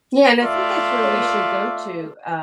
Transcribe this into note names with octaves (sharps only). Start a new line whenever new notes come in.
A3 F4 D5 E5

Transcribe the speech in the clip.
Yeah, and I think that's where we should go to